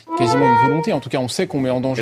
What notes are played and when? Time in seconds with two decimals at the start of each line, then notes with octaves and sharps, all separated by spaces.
0.09 E4
0.17 F4
0.25 A4
0.32 B4
0.40 A#4